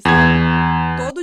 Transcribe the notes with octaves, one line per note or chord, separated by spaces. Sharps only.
E2 G#6